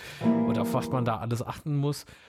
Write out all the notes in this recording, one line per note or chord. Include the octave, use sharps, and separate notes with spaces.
E3 F3 G3 A3 A#3 E4